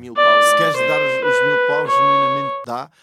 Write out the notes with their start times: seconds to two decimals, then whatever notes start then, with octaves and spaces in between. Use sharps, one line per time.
0.17 D5
0.76 C5
1.25 B4
1.87 C#5